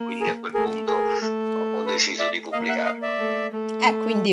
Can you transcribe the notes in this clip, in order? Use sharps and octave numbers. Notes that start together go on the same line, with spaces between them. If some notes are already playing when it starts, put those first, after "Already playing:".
Already playing: A#3
G#4 A#4
A3 G#4 A#4
G#4 A#4
A3
A4 B4
D5 E5
A#3 D#5 F5
E5 F#5
D#5 F5
D5 E5
A3
A3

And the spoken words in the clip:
quindi a quel punto ho, ho deciso di pubblicarlo. Eh, quindi